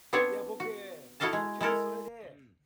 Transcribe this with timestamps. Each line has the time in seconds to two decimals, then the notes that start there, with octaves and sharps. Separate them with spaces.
0.13 B3 C4 D4 C5 C#5
0.60 F#4
1.20 E4 F#4 A4 D#5 F5 A5
1.33 G#3
1.61 G#3 E4 A4 A#4